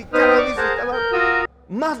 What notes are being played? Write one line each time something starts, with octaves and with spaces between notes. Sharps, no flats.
B3 D#4 B4 C5 D#6 F6
D5 C#6 D6
G#4 A#4 C5 F#5 A5 A#5
G#5
A#4 G6
F4 F#4 A#4 A#5 D#6 E6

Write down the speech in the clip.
y cada vez estaba más